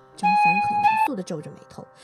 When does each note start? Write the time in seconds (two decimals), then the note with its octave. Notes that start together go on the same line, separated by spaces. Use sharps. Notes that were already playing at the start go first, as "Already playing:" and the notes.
0.23 G#5
0.83 G#5
0.87 A5